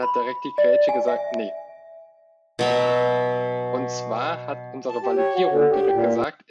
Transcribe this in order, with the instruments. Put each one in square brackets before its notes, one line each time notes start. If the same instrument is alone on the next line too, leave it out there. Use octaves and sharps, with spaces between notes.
[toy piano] B5
D5
G#5
E5
[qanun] B2 F#3 E5
[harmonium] A5
G4
C#5
F#4
D3
G4
A#2